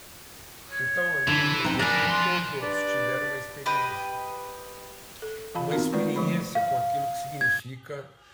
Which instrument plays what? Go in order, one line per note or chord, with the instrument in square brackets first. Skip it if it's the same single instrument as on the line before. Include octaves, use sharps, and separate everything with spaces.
[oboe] C#5
[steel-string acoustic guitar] D3 [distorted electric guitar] E3
[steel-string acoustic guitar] D2 C4 D#4
[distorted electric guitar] B3 A#4 [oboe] D4 [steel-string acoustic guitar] D5 G#5
[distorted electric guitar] F3 C6
[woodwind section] D4 G4 B4 D5
[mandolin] G4 B4 D#5 D#6
[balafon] A4
E3 F4 F5 A5 B5
B3 C4 D#4 F#4 A#4 F5
D#3 G#3 A3 F4 B4 D5
D3 F3 C#5 B5
[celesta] F5
G#6